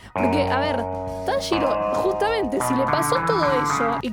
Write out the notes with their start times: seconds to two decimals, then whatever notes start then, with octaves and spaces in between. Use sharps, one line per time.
0.16 F#2
1.52 G#2
2.60 B2
2.88 D3
3.15 E3
3.42 D3
3.70 C#3